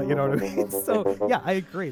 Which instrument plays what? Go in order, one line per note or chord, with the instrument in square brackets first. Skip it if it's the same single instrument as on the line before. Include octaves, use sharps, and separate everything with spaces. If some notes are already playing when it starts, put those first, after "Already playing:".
Already playing: [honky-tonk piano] G3 C#4
[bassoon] A#2
G#2
G2
G#2
G2
G#2
G2
G#2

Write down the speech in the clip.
You know what I mean? So yeah, I agree.